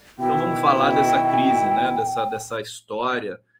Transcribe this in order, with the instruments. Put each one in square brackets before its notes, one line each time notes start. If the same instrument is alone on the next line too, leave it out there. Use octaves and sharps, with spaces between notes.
[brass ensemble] B2 D#3 E4 [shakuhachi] G5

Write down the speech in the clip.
Então vamos falar dessa crise, né? Dessa, dessa história,